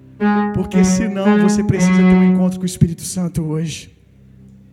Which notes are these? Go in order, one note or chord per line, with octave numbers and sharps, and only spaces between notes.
G#3
F#3
G#3
F#3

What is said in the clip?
Porque senão você precisa ter um encontro com o Espírito Santo hoje.